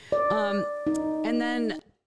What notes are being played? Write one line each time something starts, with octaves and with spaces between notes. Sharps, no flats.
D5
D#4